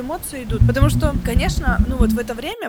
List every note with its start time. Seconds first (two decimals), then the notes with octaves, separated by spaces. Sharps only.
0.49 B2
0.61 A#2
0.81 B2
0.92 B2
1.04 E3
1.14 F#3
1.25 F3
1.36 E3
1.47 D#3
1.57 F3
1.67 F#3
1.79 G#3
1.89 G3
2.00 A3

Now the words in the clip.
эмоцией идут. Потому что, конечно, ну вот в это время